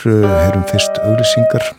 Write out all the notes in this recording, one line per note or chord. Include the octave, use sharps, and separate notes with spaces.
G3
D#5